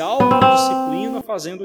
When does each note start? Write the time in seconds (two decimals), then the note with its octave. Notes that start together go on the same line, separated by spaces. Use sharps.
0.20 B3
0.31 C4
0.42 C4